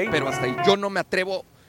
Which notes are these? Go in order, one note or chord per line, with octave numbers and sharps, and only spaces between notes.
D2 C3 E3 F#4 F#5
F5
F#4 F#5
F4 F5